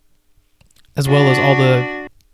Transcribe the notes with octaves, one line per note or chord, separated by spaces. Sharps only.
D4 F#4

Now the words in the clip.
as well as all the